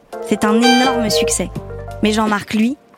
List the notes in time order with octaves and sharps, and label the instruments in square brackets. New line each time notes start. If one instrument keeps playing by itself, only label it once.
[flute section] A#4
A#4
[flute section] A#4 [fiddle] G5
[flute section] D#5
A#4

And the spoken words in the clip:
C'est un énorme succès. Mais Jean-Marc, lui,